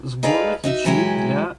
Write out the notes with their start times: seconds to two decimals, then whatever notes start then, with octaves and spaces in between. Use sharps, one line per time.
0.23 D#4 G#4 A4 B4 D5 F5
0.64 D#4 F#4 E5
0.84 A#2 E3 F#3 G#3 E4 G4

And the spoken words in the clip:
сборных ячеек для